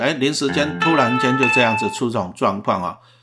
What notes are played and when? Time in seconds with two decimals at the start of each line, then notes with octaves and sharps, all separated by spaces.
0.49 F2
0.82 A4
1.43 A5